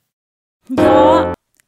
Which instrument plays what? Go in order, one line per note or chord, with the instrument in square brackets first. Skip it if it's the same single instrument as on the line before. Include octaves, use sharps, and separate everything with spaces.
[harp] F2 [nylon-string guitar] D#4 F#4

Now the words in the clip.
Ja,